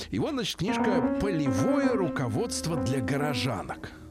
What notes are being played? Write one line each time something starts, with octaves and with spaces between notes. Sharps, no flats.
A#3
B3
C4
C#4
C4
C4
C#4
B3
C4
B3
C4
B3